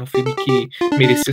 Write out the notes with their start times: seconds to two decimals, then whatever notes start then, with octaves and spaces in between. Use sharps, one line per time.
0.15 G4
0.26 A4
0.37 G4
0.48 G4
0.81 F4
0.92 D4
1.03 D4